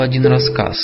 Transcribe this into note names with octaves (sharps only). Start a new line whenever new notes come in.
A4